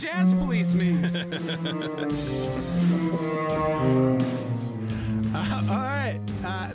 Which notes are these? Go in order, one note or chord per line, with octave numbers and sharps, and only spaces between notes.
F#3
F3
E3
D#3
D3
C3
F3
E3
D#3
C3
B2
A#2
A2
A2
G#2
G#2
G2